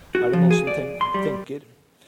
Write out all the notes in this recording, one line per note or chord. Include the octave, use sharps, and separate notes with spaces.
F#4
F3
G#4
D5
C6
G3